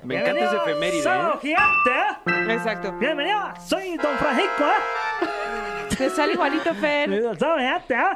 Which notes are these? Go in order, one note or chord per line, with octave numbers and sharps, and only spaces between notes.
D5
D6 E7
F3 E6 G6 B6 E7
A#4 C5 E5 F5 G#5 B5
A4 F#5 A5 A#5 D6
G#4 F5
F#4 E5
C#4 F4 G4 C#5 A#5